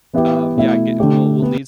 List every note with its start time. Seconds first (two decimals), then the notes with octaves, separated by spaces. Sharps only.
0.13 E3 B3 E4 G4
0.57 B2 A3 E4
0.99 D3 A3 G4
1.41 B3 G4